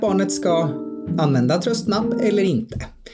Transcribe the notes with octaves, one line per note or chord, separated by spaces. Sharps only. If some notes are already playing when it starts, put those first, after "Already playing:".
D4 G4
A#3 D#4 A4
D#3 E3 F#3 C4
A3 B3 A#4